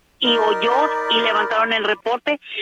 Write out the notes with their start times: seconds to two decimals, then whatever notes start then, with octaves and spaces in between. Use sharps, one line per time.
0.23 D#4 A#4 D5 B5 D6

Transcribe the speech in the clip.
y oyó y levantaron el reporte